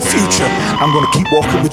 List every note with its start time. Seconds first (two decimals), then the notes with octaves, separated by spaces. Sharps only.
0.04 F#2
0.39 F#3 G4
0.59 D#2 G#3
0.76 B5 C6
1.26 A5
1.42 A2 C3